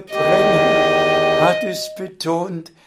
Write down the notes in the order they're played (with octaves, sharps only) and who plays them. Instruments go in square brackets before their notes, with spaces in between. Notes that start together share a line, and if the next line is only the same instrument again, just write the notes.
[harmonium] E2 D#3 G4 [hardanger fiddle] D#5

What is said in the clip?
Brenhem hat es betont,